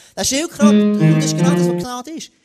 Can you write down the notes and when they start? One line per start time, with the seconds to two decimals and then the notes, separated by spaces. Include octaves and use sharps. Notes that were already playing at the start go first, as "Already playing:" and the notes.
0.61 G#3
1.00 D#3
1.39 F3